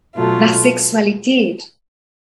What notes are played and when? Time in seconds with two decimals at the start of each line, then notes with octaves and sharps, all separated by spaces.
0.16 B2 F#3 A3 F4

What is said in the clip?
nach Sexualität,